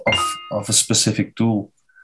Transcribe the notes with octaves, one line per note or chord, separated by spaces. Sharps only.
C7
F7
D#6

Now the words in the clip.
of, of a specific tool.